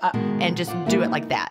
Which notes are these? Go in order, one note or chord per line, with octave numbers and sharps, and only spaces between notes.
B2 D#3 G#3
F4 C5 D5 F#5
E3 G#3 A#3 F#4 G4 E5
D#4